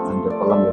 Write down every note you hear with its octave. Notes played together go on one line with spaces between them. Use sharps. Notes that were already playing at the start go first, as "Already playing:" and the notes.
Already playing: C3 F3 A3 A4
C5
D5
E5